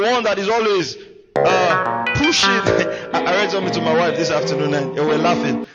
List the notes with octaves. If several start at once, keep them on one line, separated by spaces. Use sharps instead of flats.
C#2
B1
F#3
A#2
B4
G5
G3
A1
C4 C#4 E4 G#4 A#4 B4
A#2 G#3 A#3 C#4
B4 C5 D#5
E3 G4 C5
A3 A#3 D4 F#4 G#4 B4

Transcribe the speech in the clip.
one that is always uh, pushing. I read something to my wife this afternoon and we were laughing.